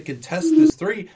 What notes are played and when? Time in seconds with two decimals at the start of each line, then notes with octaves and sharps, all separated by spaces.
0.42 E4
0.52 D#4